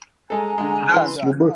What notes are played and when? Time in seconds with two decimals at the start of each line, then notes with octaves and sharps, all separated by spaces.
0.30 G#3 A4 G#5 A#5
0.58 D3 G#3
0.92 E3 B4 C6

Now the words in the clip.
Да, с да, любых...